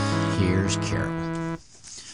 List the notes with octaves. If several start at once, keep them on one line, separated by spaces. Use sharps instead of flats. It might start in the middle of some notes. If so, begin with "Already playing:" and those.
Already playing: G#2 C#4
E3
G#2
E3
E3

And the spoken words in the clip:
Here's Carol.